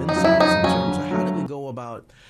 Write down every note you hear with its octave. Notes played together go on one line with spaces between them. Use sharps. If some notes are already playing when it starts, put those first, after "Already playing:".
Already playing: F2
D#4
C#3 F#3
E4
F2 D#4
C#3 F#3 C#4
D3
F#3 A3